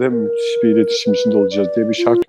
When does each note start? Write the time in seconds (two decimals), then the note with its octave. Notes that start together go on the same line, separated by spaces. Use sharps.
0.11 A#4
1.04 B4
1.51 D5
1.98 F4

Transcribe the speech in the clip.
de müthiş bir iletişim içinde olacağız diye bir şart